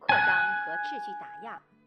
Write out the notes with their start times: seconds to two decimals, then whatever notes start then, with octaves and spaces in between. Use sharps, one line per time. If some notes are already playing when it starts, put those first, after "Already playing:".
0.09 G#5 F#6